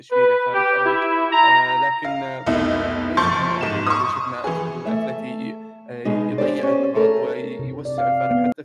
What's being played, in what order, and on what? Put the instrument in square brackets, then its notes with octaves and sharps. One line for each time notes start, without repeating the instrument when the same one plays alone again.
[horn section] B4
G4
E4
A#5
[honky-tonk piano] F5
F1 C2 B2 D#4 E4
F#1 F3 C6 C#6 G6 A6
G#2 E7
C#6 D#6
E3 G#4
[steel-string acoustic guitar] A3 E5
B2 G#3 D#4
G4 C5 D5
C#4
A3 A4 A#4
[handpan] C3
D5
F5
B3